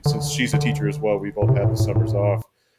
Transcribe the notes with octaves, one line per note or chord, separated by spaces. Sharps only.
D3
D3
A2
C3
A2
A2
A2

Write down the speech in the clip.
since she's a teacher as well, we both have the summers off.